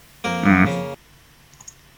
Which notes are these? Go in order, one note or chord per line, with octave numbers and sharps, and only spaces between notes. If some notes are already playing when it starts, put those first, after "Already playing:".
F2 A#3 A#4
F2
C#3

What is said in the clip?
Mm.